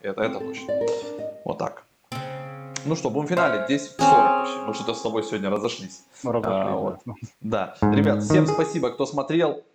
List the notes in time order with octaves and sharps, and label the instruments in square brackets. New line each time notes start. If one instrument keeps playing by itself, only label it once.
[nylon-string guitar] C4
A4
C4
D5
A#4
D4
D#5
[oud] C#3 C4
[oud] C#4 [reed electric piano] C5 E5 F6
[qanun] C4 C#4 G#4
[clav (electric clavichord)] G#2
D#3
G#4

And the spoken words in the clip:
Это, это точно. Вот так. Ну что, будем в финале 10-40 почти. Мы что-то с тобой сегодня разошлись. разошлись а, вот. да. Ребят, всем спасибо, кто смотрел.